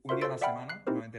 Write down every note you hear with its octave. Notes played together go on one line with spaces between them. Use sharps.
F4 F#4 A#4 C5 E5 C6
A4 C5 C6 E6 A6 D7
D5 E5 F#5 G5 B5 F6
F#6 C7
C4 D#4 E4 G4 A#4 C5